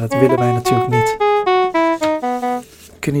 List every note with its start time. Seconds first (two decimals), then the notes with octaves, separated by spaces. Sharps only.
0.11 C#4
0.29 E4
0.38 F#4
0.65 F#4
0.92 A4
1.21 G#4
1.47 F#4
1.74 E4
2.02 D#4
2.23 B3
2.42 B3